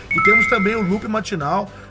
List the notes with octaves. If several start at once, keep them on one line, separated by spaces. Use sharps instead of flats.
C#7
E6
C7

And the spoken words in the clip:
E temos também o Loop Matinal,